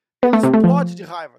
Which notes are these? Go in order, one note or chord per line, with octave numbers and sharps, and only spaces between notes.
B3
A3
C3
A3
F3